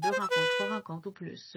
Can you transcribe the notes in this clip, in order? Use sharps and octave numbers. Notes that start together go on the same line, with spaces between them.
G#5
C5
E6
B4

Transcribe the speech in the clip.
deux rencontres, trois rencontres ou plus.